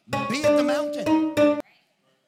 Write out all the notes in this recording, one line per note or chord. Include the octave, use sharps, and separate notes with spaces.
C#4
D4
D#4
D4